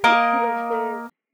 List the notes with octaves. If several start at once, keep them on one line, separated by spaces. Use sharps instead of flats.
A#3 A#4 D#5